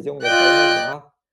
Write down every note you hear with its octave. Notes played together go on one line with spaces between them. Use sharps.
F4 D5 D#5 G5 F#6